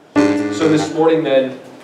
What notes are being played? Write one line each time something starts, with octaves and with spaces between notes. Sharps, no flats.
G#2 D4
G#2
G#2
G2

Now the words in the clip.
So this morning, then,